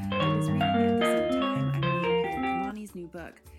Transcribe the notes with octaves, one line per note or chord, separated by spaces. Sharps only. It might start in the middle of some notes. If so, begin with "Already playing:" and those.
Already playing: G2
C5
D#3 C#5
G2
F5
A#3
F4 D#5
C4
C#5
C#3
F3 C5
A#4
F4
G4
C4
G4